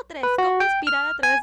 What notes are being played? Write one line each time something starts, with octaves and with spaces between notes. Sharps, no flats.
B4
F#4
G5
F6
G#5